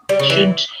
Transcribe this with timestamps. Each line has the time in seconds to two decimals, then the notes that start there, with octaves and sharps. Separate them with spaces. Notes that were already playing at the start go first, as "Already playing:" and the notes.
0.09 G3
0.20 C#3
0.30 E3